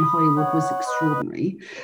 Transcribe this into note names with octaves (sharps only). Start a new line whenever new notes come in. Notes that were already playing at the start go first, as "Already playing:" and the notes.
Already playing: B5 D#6
B3 D#4 F#4 C#5 F#5
B4 D#5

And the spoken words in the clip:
hollywood was extraordinary